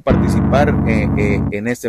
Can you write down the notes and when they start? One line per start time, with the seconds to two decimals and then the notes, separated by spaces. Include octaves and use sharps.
0.10 C#2 F#2 A2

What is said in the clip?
participar eh, en este